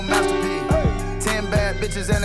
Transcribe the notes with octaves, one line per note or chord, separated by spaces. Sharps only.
D4 F#4 G4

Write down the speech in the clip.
masterpiece. Ten bad bitches and